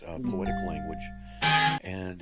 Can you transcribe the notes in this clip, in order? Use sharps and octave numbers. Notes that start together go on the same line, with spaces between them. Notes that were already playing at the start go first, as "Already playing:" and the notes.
G3
A1 F5 A6
D#3 C4 G#5